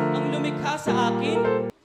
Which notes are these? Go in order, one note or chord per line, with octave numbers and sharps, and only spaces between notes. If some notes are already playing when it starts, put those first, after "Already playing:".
Already playing: D3 F3 A3 A#4
A#2 G3 A#3
A4
A#4
A4 C5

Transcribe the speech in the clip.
ang lumikha sa akin